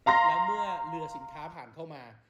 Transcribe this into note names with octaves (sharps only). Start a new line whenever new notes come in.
F5 A#5 C6 A#6